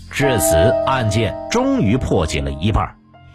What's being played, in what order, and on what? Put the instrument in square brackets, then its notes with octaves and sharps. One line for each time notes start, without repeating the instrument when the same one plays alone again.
[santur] D#4 D#5 E5 G5